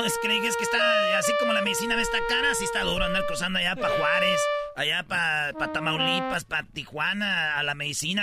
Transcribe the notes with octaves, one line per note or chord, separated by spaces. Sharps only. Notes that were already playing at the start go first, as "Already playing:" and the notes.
Already playing: A#4
D#5
D5
A#4
D5
D5
D#4
C4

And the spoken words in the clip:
Oh, es que es que está, así como la medicina ve esta cara, así está duro andar cruzando allá para Juárez, allá para pa Tamaulipas, para Tijuana, a la medicina,